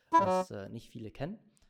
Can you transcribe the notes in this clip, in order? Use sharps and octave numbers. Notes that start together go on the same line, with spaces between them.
E4
G3
F#3